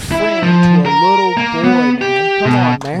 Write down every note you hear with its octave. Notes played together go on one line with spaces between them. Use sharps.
E4
F3
A#4
A#3
B3
G4
B2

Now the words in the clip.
a friend to a little boy, man. Come on, man.